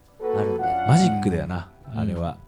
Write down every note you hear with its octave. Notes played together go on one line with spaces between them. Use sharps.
A#3 F#4 A4 B4
C#4 D4 F4 F5 F#5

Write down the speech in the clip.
あるんだよね。マジックだよな、あれは。